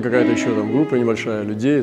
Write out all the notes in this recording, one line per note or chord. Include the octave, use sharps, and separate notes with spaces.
C4 C#4 D#4 E4
F#3 G#4
A#2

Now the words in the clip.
какая-то еще там группа небольшая людей